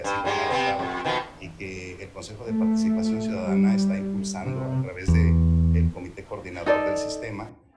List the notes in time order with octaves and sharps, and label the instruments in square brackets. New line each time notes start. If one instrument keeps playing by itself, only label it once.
[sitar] G2
G#2 G3 G#3
C3 B3 C4
F2
B2 D#3 F3
[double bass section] A3
G3
C3
[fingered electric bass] E2
[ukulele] D#4 A4 D5